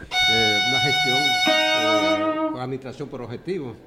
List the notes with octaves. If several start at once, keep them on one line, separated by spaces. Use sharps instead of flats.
F#5
D#4